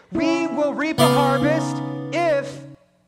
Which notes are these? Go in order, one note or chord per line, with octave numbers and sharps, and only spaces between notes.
C#4 E4
C#3 B3 D5 F5
C#4 D#4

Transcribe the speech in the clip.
We will reap a harvest if